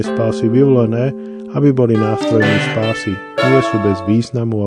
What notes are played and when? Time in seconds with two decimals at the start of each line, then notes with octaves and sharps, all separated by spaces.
0.04 A3 G4 C5
1.95 G4
2.21 D4
2.42 B2 D3 B4
2.82 A4
3.38 E4 A4 C#5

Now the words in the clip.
spásy vyvolené, aby boli nástrojmi spásy. Nie sú bez významu